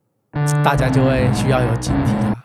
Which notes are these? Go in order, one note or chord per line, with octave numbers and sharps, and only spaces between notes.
D3
A#1 C3
C2 G#2
B1
F#1 C2 C#3
A#2 G#3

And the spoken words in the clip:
大家就会需要有警惕啊。